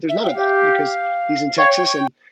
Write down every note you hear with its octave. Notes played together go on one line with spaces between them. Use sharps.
E5
G5
F5
G4
C#5 G5